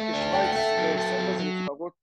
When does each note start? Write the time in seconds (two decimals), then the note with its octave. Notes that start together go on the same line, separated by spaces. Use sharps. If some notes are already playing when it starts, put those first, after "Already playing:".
Already playing: A3 E5
0.13 D4
0.21 A5
0.33 A3 G5
0.44 F#5
0.56 A4 E5
0.77 F#3
0.98 A4
1.18 F#3
1.39 F#3